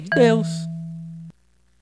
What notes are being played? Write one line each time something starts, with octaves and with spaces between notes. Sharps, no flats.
E3